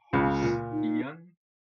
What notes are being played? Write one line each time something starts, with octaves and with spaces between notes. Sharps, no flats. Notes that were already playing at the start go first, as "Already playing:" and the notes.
C#2 C#3 F4
A#2
D#4